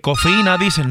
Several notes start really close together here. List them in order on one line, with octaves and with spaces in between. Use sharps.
D#6 F6 A#6 A5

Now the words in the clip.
Cofina dicen,